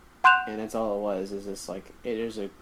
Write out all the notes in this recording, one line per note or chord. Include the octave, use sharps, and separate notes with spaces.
F#5 C6 F#6 G6 E7 F7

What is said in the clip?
and that's all it was is this like it is a